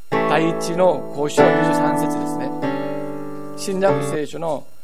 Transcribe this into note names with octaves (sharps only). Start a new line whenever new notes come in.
E3 A3 C#4 G4 B4
E3 B3 D4 A4
D3 G3 C#4
C#3 G3 D4 A4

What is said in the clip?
第一の交渉23節ですね。新約聖書の